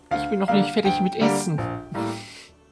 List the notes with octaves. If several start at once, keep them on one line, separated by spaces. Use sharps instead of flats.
D2 F5
D3 G3 A#3 F5
D2 G5
D3 G3 A#3
A#1
A2 G3 A#3